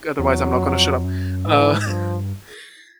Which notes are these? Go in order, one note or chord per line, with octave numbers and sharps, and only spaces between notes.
E2 F#3
F#2
F2
F#2
G#2 E3
A2
G#2
G2 F3